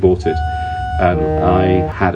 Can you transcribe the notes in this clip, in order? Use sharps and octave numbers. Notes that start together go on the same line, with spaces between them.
F#5
D#3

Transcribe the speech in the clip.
bought it, and I had